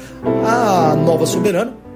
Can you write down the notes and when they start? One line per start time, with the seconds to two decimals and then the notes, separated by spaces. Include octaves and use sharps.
0.23 B2 G3 C4 E4 A4
0.77 B2 G3 C4 E4 A4
1.30 B2 G#3 B3 E4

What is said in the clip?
A nova soberana